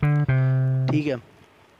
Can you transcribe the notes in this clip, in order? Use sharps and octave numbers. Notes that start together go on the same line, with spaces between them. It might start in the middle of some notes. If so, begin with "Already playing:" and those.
D3
C3